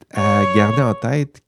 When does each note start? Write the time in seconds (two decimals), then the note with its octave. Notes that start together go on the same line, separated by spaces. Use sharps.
0.17 C#5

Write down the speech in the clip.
à garder en tête